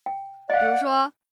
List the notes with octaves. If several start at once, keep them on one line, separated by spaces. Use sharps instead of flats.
G5
D5 D#5 F5 F#5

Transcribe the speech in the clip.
比如说。